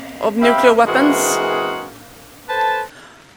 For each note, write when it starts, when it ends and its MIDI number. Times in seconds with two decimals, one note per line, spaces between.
0.41 0.69 60
0.41 0.69 67
0.41 0.69 76
0.41 0.69 77
0.41 0.69 83
0.86 1.90 52
0.86 1.90 56
0.86 1.90 60
0.86 1.90 66
0.86 1.90 68
0.86 1.90 70
2.49 2.81 69
2.49 2.81 71
2.49 2.81 72
2.49 2.81 81